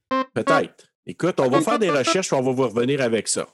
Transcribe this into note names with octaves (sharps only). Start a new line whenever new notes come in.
C4
C#4
C#4
D4
D4
E4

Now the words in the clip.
Peut-être. Écoute, on va faire des recherches, puis on va vous revenir avec ça.